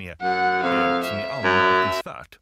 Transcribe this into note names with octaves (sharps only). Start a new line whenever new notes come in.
F#2 F#5
F2 F5
E5
F#2